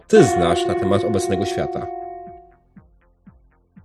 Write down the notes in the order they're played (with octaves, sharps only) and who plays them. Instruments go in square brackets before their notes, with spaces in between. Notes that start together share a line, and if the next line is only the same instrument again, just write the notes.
[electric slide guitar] F4 F#4